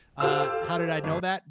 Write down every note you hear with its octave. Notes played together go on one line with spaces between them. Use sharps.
G4 A4 C5 F5 E6
G1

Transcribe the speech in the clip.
Uh, how did I know that?